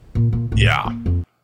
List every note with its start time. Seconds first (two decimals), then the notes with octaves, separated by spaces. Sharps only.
0.15 A#2
0.33 A#2
0.52 C2 A2
0.65 D3
0.85 A#3
1.06 F2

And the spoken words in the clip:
Yeah,